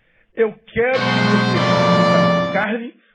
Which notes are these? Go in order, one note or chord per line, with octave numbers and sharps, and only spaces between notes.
B2 F#3 G#3 F#4 C5
F2 A2 D5